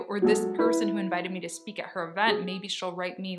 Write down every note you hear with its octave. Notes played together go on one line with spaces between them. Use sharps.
F#3 G#3 A4
E4 B4
G#4